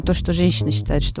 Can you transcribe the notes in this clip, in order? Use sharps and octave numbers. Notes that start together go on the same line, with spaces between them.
F1 B1
A2
G#2
F#1